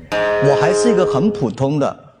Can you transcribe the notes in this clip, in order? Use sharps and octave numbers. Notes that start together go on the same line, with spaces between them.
G#2